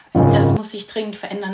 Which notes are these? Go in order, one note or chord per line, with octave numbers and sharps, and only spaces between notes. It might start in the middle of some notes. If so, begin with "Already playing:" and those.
G#1 F#2 C#3 G#3 F4